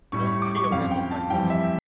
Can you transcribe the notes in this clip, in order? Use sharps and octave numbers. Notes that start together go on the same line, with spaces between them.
A2 G3 C#6
C#6
D6
C#6
F2 C#3 F3 F5
G5
A5
F2 E3 G3 G5
E5